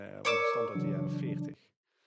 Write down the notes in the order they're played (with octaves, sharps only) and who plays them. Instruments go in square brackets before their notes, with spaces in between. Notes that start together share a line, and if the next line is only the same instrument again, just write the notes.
[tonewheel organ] A#4 D5 [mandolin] C#5 D6 E6
[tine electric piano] C#3 E3 F#3 [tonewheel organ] D4